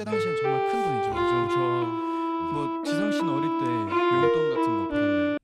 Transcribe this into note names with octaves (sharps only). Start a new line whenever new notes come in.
A4
G4
F4
F4
E4
D4
E4
F4
A#4
E4
D4